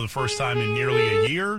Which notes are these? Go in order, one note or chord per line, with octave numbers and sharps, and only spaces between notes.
G#4
G#4
A4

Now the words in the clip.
the first time in nearly a year.